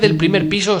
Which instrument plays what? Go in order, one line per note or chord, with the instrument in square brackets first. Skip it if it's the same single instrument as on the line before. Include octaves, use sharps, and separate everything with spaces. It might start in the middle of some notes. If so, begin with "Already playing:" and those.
[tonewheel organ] D#3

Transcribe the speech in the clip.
del primer piso